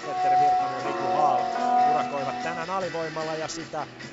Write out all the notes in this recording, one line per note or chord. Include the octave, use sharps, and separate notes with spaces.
F#4
C#4
F#3 A#3 F4
G#3 B3 D#5 F#5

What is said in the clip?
Petteri Virtanen Riku Haal urakoivat tänään alivoimalla ja sitä